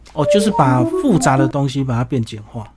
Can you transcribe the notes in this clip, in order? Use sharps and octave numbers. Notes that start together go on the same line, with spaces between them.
D5
A4
A#5
C#4
E4
F#4
C4
F5
D#4